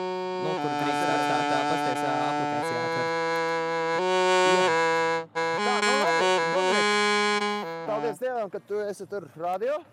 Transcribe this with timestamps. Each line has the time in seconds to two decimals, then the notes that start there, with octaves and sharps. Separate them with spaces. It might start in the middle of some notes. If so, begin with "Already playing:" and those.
Already playing: F#3
0.58 D3
1.95 D3
2.63 E3
3.99 F#3
4.68 E3
5.36 E3
5.58 G#3
5.82 G#3
6.05 E3
6.21 F#3
6.38 E3
6.56 F#3
6.73 G#3
7.41 G#3
7.64 E3
7.86 D3